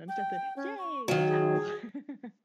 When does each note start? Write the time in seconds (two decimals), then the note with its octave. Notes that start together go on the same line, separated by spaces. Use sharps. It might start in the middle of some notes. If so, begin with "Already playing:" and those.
0.08 G5
0.57 C#4
0.78 C#6
1.08 D#3 F#3 F5
1.27 G#4